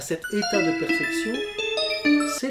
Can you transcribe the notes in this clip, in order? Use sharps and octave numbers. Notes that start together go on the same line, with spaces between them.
F#6
F5
E4
E4
A6
G#4
A4
D#5
D7
D4
E6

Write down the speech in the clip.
cet état de perfection, c'est